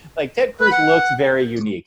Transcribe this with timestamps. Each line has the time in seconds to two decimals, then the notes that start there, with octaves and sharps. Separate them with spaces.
0.60 B4
0.66 B5
0.72 F#5